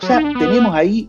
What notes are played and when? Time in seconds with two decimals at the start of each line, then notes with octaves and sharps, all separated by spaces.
0.03 F#3
0.14 D#4
0.24 D4
0.35 B3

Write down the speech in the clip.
sea, tenemos ahí